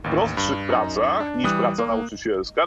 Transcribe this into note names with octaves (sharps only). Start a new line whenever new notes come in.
A1 D#2
G2
F#2 D#4
D4
E3 G3 D#6 F#6
A#3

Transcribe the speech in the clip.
prostszych pracach niż praca nauczycielska,